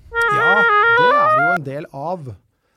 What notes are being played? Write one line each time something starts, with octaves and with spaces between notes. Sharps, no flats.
A#4
G#4
A#4
A#4
G#4
A#4
B4
D5
D#5
F5